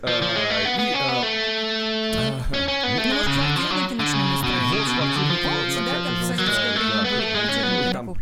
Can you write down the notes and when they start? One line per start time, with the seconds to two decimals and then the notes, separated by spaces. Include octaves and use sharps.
0.07 F3
0.22 F3
0.36 G#3
0.50 A3
0.65 B3
0.79 B3
0.94 C#4
1.08 B3
1.23 A3
2.54 C#4
2.68 C#4
2.83 B3
2.98 A3
3.12 G#3
3.27 C#3
3.41 D3
3.56 F3
3.70 F#3
3.99 D3
4.13 C#3
4.44 B2
4.72 C#3
4.87 B2
5.01 C#3
5.16 D3
5.30 F3
6.38 F#3
6.47 G#3
6.76 A3
7.05 B3
7.19 A3
7.35 G#3
7.48 C#4
7.63 B3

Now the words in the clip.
э, И... ну, Ну, может, квартирники начнем устраивать? вот квартирники Помните, можно да, начать как в уже советское устраивать, время да, были квартирники на Там кухне?